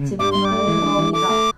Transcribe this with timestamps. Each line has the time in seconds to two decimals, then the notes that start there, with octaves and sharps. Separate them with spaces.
0.19 G2 D6
0.32 G2 C6
0.45 D6
0.51 A3
0.67 E3
0.82 D4
0.98 E3
1.13 A4 D6
1.29 A3